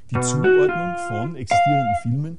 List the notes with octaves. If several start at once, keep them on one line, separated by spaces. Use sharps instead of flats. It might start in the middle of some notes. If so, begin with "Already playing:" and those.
B2
F#4
F4
F5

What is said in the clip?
die Zuordnung von existierenden Filmen